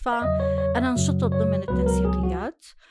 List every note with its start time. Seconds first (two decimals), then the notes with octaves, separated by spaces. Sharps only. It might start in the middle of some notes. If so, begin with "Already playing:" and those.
0.13 E5
0.21 E2 C#3 F#3 D#5
0.40 C#5
0.58 C#5
0.78 E5
0.96 F#2 C#3 F#3
1.32 C#5
1.68 C#2 B2 F#3 B4
1.86 A#4
2.05 G#4
2.23 F#4